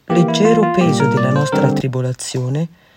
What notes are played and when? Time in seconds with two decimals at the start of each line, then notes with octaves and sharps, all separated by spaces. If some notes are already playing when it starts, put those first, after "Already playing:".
0.10 E3 A#3 G4
0.28 E4
0.45 F4
0.63 F4
0.81 A#2 G3 A#3 G4
1.00 A#4
1.17 D5
1.36 C5
1.52 D3 G3 C4 A#4